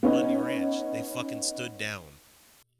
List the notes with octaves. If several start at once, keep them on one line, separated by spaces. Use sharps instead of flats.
B3 C#4 D#4